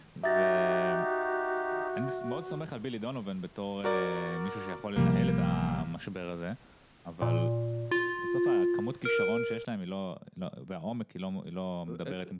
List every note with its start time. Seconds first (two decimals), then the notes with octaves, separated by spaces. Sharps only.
0.24 D#4 F#4 G4 E5 A6 A#6
3.84 F#4 A#4 D5
4.96 A1 C3 F3 G3 A#3
7.22 A#2
7.91 F4
9.05 A#4